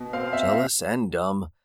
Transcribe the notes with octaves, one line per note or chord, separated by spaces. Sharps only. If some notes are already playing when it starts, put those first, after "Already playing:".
Already playing: B2
C4 F5
E5
F5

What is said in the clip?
Jealous and dumb,